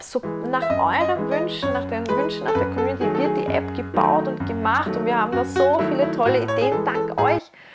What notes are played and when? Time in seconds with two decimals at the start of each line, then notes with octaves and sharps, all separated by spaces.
0.23 E3 G#3
0.62 E5
0.70 F#2 D#5
1.01 D#5
1.16 E3 G#3
1.31 D#5
1.63 F#2 C#5
2.09 E3 G#3 B4
2.48 A4
2.55 F#2 B4
2.78 A4
3.01 D#3 F#3 A3 G#4
3.15 A4
3.25 G#4
3.47 F#2
3.94 D#3 F#3 A3
4.40 F#2
4.86 D#3 F#3 A3
5.32 F#2 F#4
5.56 F#4
5.79 D#3 F#3 A3 E4
6.02 E4
6.25 A2 F#4
6.48 C#5
6.61 G#4
6.72 E3 A4
6.76 G#3
6.95 A4
7.18 A2 G#4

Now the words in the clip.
So nach euren Wünschen, nach den Wünschen nach der Community wird die App gebaut und gemacht und wir haben da so viele tolle Ideen dank euch.